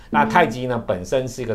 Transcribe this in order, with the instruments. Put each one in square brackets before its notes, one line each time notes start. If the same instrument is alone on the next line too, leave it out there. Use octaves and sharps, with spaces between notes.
[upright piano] A3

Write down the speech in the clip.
那太极呢本身是一个。